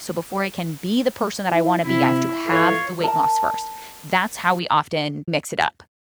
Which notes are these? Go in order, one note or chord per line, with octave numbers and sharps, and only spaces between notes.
E4
C3 E4
E3 F4 A4 C#5
A#4 A5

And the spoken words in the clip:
So before I can be the person that I want to be, I have to have the weight loss first. That's how we often mix it up.